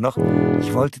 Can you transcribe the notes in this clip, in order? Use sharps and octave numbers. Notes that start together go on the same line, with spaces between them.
E1 E2 G#2 B3 D4